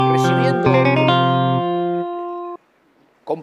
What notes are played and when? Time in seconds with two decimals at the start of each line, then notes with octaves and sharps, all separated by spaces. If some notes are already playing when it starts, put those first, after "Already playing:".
Already playing: C3 G4
0.24 F3
0.66 C3
0.74 C4
0.85 C#4
0.96 D#4
1.08 F3 F4